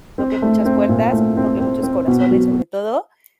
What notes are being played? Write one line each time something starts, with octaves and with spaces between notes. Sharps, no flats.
C4
A3
C4
A#2
A3
C4
C4
C4
B2
F#3